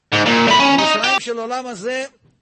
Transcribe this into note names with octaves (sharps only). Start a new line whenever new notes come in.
G#2
A#2
A3 B5
C#4
D#4
G4